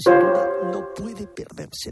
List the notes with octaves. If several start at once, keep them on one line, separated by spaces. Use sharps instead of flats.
F4 G4 C5 C#5